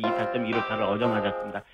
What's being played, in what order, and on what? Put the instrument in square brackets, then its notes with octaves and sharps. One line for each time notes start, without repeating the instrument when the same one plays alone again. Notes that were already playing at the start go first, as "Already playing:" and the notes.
[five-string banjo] G3 C4 F4
G3 C4 G4
F3 G#3 C4